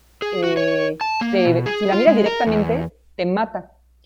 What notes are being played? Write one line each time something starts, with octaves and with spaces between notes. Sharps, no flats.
G#4
F#4
C#5
A5
A#3
B2
G#4
F4
G#3
A#4
E2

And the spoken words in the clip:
eh, si la miras directamente, te mata.